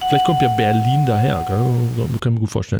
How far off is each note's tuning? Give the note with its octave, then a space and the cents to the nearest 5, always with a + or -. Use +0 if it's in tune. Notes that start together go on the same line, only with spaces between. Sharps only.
F#5 +0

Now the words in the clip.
Vielleicht kommt ja Berlin daher, ich mir gut vorstellen.